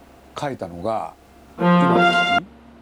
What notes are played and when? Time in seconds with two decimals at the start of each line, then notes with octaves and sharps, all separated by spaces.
1.60 F3
1.96 F5